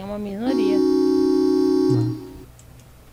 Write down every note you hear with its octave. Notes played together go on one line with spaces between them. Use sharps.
C#4 D#4 F#4